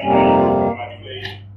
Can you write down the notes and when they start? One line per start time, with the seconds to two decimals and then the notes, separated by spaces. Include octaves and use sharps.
0.02 F2 C3 G3 A#3 C#4
0.13 D#4
0.25 D#4
0.37 F4